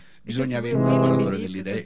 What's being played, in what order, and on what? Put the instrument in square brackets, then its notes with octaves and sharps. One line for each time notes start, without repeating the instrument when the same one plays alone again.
[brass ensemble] C3 E3 G#3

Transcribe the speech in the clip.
bisogna avere un laboratorio delle idee.